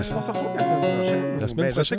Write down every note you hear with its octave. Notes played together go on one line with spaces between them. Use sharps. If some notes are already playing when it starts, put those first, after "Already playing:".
Already playing: G#3
B2
F#3 F#4
C#3 F4
F#3
C#3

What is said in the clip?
est-ce qu'on se retrouve la semaine prochaine? La semaine ben, Je sais prochaine?